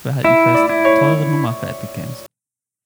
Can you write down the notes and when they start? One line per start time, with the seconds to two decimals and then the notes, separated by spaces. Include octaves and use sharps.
0.24 E4 E5
0.54 D5
0.69 E4
0.85 C#5